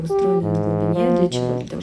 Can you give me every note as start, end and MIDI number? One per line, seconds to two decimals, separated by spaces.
0.10 0.42 67
0.42 0.95 44
0.95 1.23 53
1.32 1.59 47